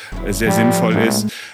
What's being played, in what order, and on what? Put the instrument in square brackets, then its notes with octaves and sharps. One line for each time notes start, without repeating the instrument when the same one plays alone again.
[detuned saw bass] E1 [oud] F#3 C#4 E4
[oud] A2 [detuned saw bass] F3 [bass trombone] G3
[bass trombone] C2 [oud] A2 G#3 A3